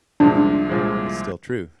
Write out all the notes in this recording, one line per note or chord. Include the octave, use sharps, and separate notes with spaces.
C2 A#2 F3 G#3 D4
C2 A#2 F3 G#3